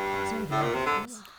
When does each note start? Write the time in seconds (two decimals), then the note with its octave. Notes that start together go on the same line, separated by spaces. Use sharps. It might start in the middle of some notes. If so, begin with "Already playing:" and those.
Already playing: G2
0.51 A2
0.62 A#2
0.74 C3
0.86 D3